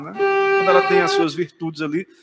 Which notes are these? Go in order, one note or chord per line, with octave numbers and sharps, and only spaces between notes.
G4